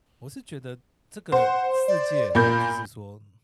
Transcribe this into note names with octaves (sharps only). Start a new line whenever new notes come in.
C5 F#5
D5
A#2 A#3 B5 G6